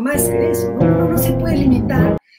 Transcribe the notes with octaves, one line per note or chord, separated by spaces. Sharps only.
F#2 A#2
F2 A#2 E3 F3
D#1 A#2 C4
D#1 C2 F#3
D#2 G#2
F#2 E3 G3 G#3